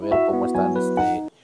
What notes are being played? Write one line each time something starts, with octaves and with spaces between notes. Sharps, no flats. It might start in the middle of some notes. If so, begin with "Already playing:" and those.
Already playing: E4
F#4 E5
B3
F#3 G#5
B4
D#4 F#5